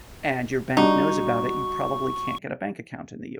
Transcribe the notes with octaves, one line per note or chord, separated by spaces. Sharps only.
G3 D4 D#4 F#4 C#6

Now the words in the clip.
and your bank knows about it you probably can't get a bank account in the